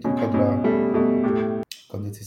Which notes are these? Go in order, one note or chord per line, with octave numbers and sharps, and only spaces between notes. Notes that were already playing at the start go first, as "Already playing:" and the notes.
B2 C#4
B2 C#4
G3 A3
B2 A3
A2 G4